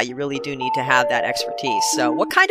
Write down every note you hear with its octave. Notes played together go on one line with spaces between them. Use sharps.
C#4
A#4
A5
D5
F5
A#4
A5
D#4